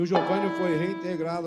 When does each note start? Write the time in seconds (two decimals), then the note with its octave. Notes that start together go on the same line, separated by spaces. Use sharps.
0.15 E4 D5 G#5